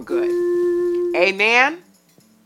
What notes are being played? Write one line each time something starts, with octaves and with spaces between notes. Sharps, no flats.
F4